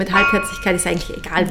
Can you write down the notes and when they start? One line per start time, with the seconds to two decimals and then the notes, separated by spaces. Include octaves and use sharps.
0.13 C#6 F6 D#7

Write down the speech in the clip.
mit Halbherzigkeit ist eigentlich egal